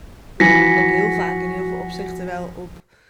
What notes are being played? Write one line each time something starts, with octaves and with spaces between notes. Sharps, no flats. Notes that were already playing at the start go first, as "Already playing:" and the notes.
E3 F3 F#4 G#5 A#6 B6 C#7